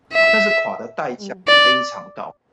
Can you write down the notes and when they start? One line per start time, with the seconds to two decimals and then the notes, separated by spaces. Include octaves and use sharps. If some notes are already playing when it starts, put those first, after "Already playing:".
0.13 E5
1.47 D5